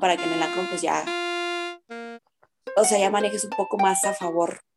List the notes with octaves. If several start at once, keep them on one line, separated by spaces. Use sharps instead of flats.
F4
F4
A#3
C5
F#5
A4
C5
A5
G5
D#5
F#4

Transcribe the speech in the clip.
Para que en el Akron pues ya, o sea, ya manejes un poco más a favor